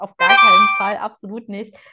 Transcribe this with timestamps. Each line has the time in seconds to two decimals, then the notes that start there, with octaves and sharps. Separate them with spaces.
0.20 C5
0.29 G5
0.37 D6